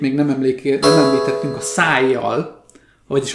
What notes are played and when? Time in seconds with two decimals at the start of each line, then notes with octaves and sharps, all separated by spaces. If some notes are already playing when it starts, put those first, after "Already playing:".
0.83 G#4 B4 C#5 E5 G#5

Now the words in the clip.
még nem, emléké, nem említettünk, a szájjal, vagyis